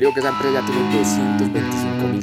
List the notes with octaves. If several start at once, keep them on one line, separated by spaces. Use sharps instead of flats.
A5
G#2 B5 E6
F#4
D4
B2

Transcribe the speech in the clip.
digo que esa empresa ya tiene 225 mil